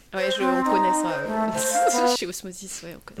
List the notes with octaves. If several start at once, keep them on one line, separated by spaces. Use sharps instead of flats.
C5
C4
D#4
C5
A3
C5
F5
B3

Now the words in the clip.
Ouais, je, on connaît ça euh, chez Osmosis, ouais, on.